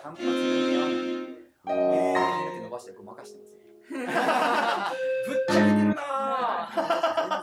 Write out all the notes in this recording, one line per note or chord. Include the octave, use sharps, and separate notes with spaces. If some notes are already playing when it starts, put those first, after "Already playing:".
C4 D#4 F4
F#2 D#5 G5
A#5 C6 A#6
C5
G#2 D4 D#4 F4 A4 C#5